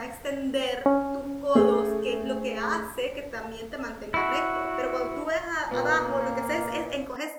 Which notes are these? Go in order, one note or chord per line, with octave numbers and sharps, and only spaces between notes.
C#4
A3 G#4
E4 F#4
A#2 A#3 B3